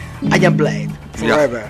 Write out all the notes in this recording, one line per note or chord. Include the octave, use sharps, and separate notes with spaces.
D#3 G#3 C#4